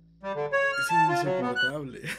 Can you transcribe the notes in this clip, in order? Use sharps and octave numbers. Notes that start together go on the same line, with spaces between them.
G3
D3
C#5
F6
A5
F4
F#3
B3
F#6